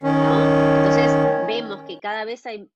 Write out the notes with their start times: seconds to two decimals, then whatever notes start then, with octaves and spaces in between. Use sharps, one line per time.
0.03 D#3 C#4